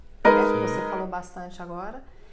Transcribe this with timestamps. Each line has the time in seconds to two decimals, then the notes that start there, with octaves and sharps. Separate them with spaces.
0.25 G#3 D#4 A#4 B4 D#5